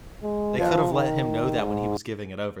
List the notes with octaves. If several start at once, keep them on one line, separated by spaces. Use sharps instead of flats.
G#3
F3
D#3
G#2